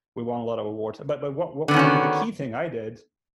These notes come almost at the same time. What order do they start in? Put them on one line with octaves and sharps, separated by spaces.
D3 B3 D#3 C#4 F#4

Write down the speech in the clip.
We won a lot of awards. But but what, what I mean, the key thing I did